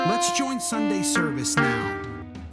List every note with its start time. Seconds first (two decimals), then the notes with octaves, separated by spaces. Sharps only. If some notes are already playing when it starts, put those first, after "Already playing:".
Already playing: C4 F4
0.73 D4
1.16 A#3
1.57 A#3 G4